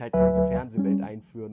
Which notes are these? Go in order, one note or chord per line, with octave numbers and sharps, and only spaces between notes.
D2 F#3 B4 E5 G#5
G3 C#4